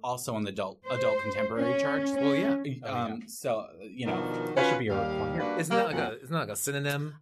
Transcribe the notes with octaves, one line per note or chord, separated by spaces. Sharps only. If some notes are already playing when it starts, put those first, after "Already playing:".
C5
C#4
C#4
B2 D#3 F3 D4 F#4 A#4
D#3 C#4 F4 F#4 B4
D#2 G3 F5
G3 A#3 D4 F#4 B4
A#3
F2 A#2 F#3 F#5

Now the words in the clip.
also on the adult, adult contemporary charts. Well, yeah. Um, so, you know, that should be a requirement. Isn't that like a isn't that like a synonym?